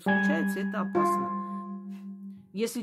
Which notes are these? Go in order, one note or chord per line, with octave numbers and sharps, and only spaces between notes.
G3 G#5 G#6
F4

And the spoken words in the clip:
случаются, это опасно. Если